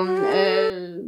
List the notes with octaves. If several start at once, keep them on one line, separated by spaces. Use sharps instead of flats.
F#4
G4
G#4
A4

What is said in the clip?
E,